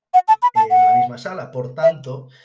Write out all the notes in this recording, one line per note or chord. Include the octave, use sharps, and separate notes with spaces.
F#5
A5
B5
A5
F#5
E5